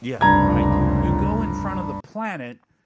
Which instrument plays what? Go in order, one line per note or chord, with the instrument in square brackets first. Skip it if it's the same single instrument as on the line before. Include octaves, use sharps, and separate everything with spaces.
[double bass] F1 C#2 [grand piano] G2 A#5 G#6